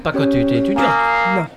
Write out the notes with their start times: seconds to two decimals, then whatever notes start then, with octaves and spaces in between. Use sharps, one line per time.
0.14 C#4 G4 C#5
0.76 A#3 G#5 D#6 B6